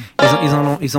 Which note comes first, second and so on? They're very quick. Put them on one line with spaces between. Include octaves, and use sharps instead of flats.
C#4 D5 A#3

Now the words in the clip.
ils, en, ils, en ont, ils